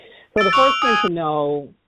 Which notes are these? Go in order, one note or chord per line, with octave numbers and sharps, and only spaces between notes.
E6 A6 D7
C#6 F#6 F7
G#5 D#6